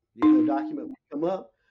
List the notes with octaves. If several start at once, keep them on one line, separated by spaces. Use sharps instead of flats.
D#4